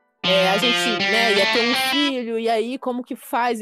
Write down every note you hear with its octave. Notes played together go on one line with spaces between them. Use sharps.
F3
F3
G3
A3
A#3
C4
E4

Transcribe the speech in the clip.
É, a gente né, ia ter um filho, e aí como que faz?